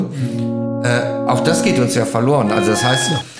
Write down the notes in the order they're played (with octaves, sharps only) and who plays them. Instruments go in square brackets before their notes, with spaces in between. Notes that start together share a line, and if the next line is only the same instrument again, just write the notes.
[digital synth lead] A#2 [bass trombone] C#4
[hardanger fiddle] F4
G#5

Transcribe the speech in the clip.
Mhm. Äh, auch das geht uns ja verloren. Also das heißt, ja.